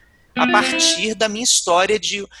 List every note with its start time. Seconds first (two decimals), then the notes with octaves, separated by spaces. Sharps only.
0.37 B3
0.49 F4
0.60 C4
0.72 E4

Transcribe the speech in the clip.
a partir da minha história de